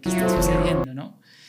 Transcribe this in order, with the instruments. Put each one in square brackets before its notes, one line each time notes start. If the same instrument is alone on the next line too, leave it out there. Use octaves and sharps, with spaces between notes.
[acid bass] F#3 [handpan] E4 F4
[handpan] B3 A4 C5
[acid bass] F#1 [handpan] E3 B3 C#5